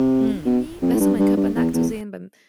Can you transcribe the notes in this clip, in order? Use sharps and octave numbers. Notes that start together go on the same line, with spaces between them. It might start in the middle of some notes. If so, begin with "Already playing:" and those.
Already playing: C3
B2
F2
A2
G2
G2
G2
E2
E2